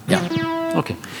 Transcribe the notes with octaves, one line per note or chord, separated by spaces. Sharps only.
F#4
F3
E4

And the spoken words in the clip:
Ja. Okay.